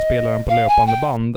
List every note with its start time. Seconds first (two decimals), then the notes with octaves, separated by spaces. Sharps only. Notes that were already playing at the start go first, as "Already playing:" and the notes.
Already playing: D#5
0.49 F5
0.68 G#5
0.87 G5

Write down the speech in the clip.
spelaren på löpande band